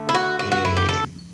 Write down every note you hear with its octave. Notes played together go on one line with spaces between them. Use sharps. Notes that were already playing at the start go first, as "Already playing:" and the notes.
Already playing: D3 A3
E4
F#4
F#4
F#4
E4
G4
A4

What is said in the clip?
Eh,